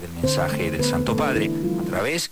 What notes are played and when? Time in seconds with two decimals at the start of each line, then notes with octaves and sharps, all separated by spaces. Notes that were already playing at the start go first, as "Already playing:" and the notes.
0.24 D3 C4 C5
0.52 A3
0.79 D3 B3 B4
1.08 A3 A4
1.17 C4
1.26 D4
1.35 D3 E3 E4
1.63 F3 G3 F4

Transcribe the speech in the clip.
del mensaje del Santo Padre a través